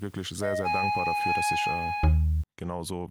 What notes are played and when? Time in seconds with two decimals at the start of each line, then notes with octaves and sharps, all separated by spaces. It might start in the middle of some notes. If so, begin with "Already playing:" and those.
0.42 D#5
0.64 G#5
2.03 D#2